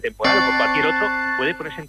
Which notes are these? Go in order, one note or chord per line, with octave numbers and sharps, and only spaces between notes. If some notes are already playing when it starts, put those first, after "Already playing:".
C4 D5 A5 C#6 F#6 A6 C7